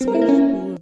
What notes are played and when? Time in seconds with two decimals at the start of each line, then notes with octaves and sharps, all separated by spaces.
0.01 C4
0.08 A#4
0.15 E4
0.22 A#3
0.28 C#4